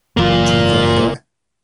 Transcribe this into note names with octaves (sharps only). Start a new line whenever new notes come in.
F#1 E3 F#3 A#3 F4